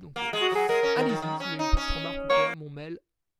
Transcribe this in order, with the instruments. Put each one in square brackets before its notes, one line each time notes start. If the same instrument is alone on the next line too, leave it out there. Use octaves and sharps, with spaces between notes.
[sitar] A#3
G#3
[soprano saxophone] F#4
[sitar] F#3 [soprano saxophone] G#4
[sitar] G#3 [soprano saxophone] A#4
[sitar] C#4
D#3
D#3
D#3
C#4
D#4
C#4
[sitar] A#3 [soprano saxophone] C#5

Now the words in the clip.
Donc allez-y, si vous avez une petite remarque ou quoi, mon mail,